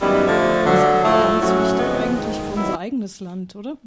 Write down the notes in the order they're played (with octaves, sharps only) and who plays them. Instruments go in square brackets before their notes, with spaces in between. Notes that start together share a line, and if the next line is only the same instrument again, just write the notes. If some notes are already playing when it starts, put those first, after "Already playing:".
Already playing: [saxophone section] F#2 D#3 G3 B3 E4
D3 F3 A3
D2 D3 F#3
A2 F3 A3
A2 F#3 A3 C#4 F#4
F2 C#3 F3 G#3 B3
G#2 D#3 G#3
D#3 F#3 B3 E4